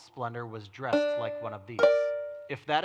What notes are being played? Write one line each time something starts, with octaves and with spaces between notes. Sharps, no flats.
D4
A#4 D5